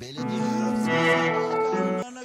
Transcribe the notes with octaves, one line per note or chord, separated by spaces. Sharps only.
B2 A3
B2
B3
B2 E3
B3
A4
A4
F#3